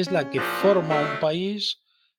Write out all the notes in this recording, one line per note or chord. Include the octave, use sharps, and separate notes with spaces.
C#4
E2 A#2 F3 F#6
C4 D4 F4
D#3 F#3 A3